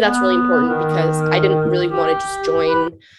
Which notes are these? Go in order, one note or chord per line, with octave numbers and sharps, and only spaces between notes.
B3
D#3
G4
B4